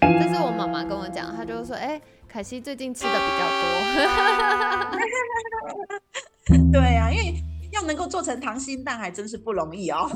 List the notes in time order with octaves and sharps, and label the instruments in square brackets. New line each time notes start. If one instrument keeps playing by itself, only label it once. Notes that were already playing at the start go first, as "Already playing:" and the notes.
[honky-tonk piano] E3 F3 F5 G#5 D#7 E7
[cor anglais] C#4 [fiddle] G4
[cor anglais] B3
[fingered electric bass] D#2 E3 A3 C4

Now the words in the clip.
这是我妈妈跟我讲，她就说，哎，凯西最近吃的比较多。对呀，因为。要能够做成溏心蛋还真是不容易哦。